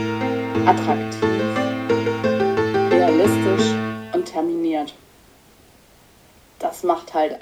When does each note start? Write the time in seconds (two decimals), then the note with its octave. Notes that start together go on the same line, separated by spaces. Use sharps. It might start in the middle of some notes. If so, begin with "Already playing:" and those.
Already playing: A2 A#4
0.21 C4
0.55 A2
0.88 A3
1.22 A2 A4
1.39 C5
1.56 C4 D5
1.89 A2 A#4
2.06 A#4
2.24 A3 C5
2.40 G4
2.57 A2 A4
2.74 G4
2.91 C4 A4
3.08 A#4
3.24 A2
3.59 A3